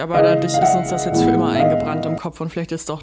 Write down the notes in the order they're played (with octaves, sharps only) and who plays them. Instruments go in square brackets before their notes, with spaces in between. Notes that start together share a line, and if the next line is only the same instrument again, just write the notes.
[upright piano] C#3 E3 G#3 D#5 F5
F5
E5 F#5
A2 E3 G#3 B3
E5
D#5 F5